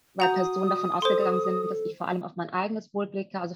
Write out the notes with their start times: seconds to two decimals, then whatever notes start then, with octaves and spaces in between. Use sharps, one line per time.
0.20 F#4 F#5 A#5 D#6 G6
1.02 A4 C5 C6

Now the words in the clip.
weil Personen davon ausgegangen sind, dass ich vor allem auf mein eigenes Wohl blicke, also